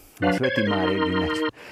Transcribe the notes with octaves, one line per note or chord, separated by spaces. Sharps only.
F#3 D4 B4 F5
C5 C#5 G#6
D#4 A#4 C6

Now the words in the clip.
Svetý Marek, ináč